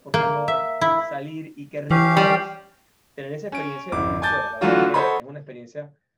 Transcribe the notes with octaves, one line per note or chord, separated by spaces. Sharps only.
A#3
E5
E4
E3 C#4 G4 F5
G3
C#4 D7
G#1 F2 E4 D6
G#5 A5 D6 G6 A6
D3 E3 F#3 A3 F4 F#4
A4 C5 C#5 D#5 F#5 B5